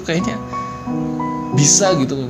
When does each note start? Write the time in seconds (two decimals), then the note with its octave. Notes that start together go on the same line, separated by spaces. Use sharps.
0.19 B2 B3 C#6
0.53 C#6
0.86 D#3 B3
1.19 B5
1.52 D#3 F#3 B3
1.85 C#6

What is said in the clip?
kayaknya bisa gitu